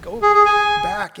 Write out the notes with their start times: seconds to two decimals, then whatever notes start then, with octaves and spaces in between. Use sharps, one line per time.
0.22 G#4
0.34 G#4
0.46 G#5